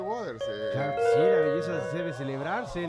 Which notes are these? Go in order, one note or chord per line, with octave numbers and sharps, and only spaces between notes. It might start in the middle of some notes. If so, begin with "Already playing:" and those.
Already playing: D#5
C#5
F5
A#4
B4
C#5
D#5
C#5
B4
C#5